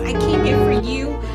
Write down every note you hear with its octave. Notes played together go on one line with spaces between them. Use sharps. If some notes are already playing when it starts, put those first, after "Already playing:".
Already playing: F2
G#1 G#4
F#4
G#2
G#4